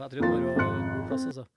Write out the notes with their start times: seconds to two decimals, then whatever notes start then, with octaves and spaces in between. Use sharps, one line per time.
0.20 F2 F3 A#3 C4 F4 A6
0.56 G#1 F2 F4 C6 F#6 C#7
1.10 C4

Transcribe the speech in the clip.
Jeg tror det må være god plass, altså.